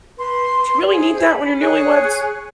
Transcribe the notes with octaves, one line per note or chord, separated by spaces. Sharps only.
B4 C6
G#4
G#4 C5
B5
G#4 C#5 G#5 F#6